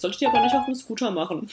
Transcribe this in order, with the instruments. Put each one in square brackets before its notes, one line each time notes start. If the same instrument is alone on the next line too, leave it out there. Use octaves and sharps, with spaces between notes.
[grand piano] A5
G#5
F#5
G#5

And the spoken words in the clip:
Sollte ich die aber nicht auf dem Scooter machen.